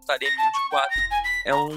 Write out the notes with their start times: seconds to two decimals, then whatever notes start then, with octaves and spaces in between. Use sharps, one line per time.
0.25 A#6
0.38 A5
0.54 C#6
0.71 G5
0.90 A#6
1.11 G#5
1.24 B6
1.51 A#5